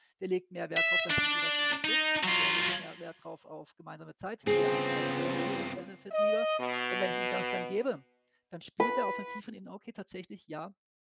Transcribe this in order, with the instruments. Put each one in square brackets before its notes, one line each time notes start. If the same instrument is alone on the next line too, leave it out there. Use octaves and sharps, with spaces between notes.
[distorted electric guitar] E5
D4
D#4
F#3 F4
[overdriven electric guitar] G2 C4 [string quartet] C#3 F3 B3 [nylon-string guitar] G#4
[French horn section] D#5
B2
[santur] B4